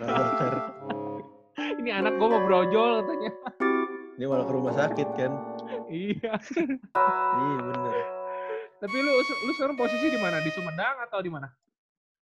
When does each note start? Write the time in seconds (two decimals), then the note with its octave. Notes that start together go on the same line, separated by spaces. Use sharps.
0.07 A3 G4 E5 F5
0.76 G#2 C#3
1.58 D4
1.98 C#4 F#4 C5
2.31 F#4 C#5 D5 B5
3.60 C4 E4 F#4 G4 D6 A6
4.32 C#3 F#3
4.67 A#2 G#3 A3 D4
4.95 G4
5.12 F#5
6.95 F#3 A#4 B4 E5
8.89 C#6
9.81 D#5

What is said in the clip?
Bakar-bakar. Ini anak gue mau brojol katanya. Ini malah ke rumah sakit kan. iya. Iya, bener. Tapi lu lu sekarang posisi di mana? Di Sumedang atau di mana?